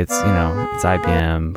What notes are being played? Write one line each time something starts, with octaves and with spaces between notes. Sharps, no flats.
B3 D5 F5
G#4
A#3 B4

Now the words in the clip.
It's you know, it's IBM.